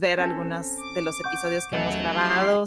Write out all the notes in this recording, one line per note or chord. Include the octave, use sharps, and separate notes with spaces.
C4 C#4 A4
D6
F#5 C#6 G6
D#2 F#3 A3 B3 C#4 D#5
E4 G4 C6